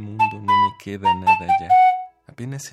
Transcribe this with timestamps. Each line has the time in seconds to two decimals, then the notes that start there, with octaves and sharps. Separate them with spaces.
0.19 A5
0.48 B5
1.05 A#5
1.27 A5
1.49 G5
1.70 F#5